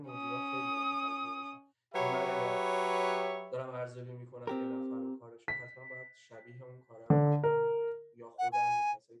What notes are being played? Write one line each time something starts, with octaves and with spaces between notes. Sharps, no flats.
C#4 D#6
F#3 G4 B4 C#5 E5 B5
C4 G4 A#4
B6
D3
A#4
F#5
G#5